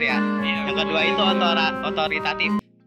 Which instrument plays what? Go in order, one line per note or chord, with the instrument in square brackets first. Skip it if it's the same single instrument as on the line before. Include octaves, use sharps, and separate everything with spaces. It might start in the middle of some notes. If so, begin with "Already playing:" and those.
Already playing: [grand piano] A#3
[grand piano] G#3 [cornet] D4
[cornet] C#4
[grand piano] G3
[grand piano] F#3 [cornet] C#4
[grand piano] G3
G#3
[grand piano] F#3 [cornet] C4
[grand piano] G3
[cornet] D#4
[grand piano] G#3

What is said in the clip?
ya. Iya, yang kedua itu otora- otoritatif.